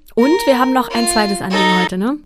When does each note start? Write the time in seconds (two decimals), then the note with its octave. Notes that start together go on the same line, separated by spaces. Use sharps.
0.18 A#4
0.90 F4
1.50 D#4 A4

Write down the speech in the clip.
Und wir haben noch ein zweites Anliegen heute, ne?